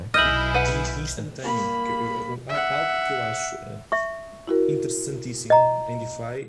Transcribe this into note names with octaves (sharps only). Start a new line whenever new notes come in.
B1 E4 G#4 D#5 E5 F6 G6 F#7
B4 F#5
A#3 B5
E5 F#5
E5 C#6
E4 F#4 A#4
D#5 A#5